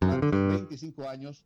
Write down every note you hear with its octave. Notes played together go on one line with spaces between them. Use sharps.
F#2
C3
D3
G2